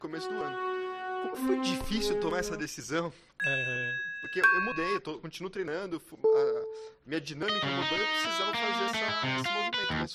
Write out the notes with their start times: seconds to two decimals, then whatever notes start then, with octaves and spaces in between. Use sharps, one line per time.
0.14 F#4
1.38 C4
1.94 G#3
3.40 G#6 E7
4.44 C#6 G6
6.24 A4
7.49 D#5
7.63 C#3
7.82 D#4
7.98 D#4
8.25 E4
8.54 A#3
8.94 A3
9.08 E4
9.23 C3
9.46 F4
9.74 B4
9.90 D#2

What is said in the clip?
começo do ano. Como foi difícil tomar essa decisão? Uhum. Porque eu mudei, eu tô, continuo treinando, a, minha dinâmica mudou e eu precisava fazer essa, esse movimento. Mas